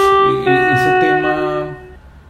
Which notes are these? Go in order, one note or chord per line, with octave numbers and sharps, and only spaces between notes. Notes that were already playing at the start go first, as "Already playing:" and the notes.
Already playing: G4
F#4